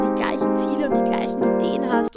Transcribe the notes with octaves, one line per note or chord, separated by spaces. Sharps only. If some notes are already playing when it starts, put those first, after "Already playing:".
Already playing: G#3 C4 D#4 G4
G#3 C4 D#4 G4
G3 A#3 F4 C5
G3 A#3 F4 C5
A#3 D#4 G#4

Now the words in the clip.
die gleichen Ziele und die gleichen Ideen hast